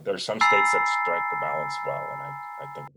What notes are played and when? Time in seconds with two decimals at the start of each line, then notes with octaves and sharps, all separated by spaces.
0.41 G#5 A#5 B5 E6 A6 C7